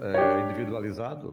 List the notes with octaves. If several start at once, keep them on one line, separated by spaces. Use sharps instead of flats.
D4 G4 C#5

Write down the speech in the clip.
é individualizado,